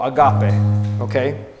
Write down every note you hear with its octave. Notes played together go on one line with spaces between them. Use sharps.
G#2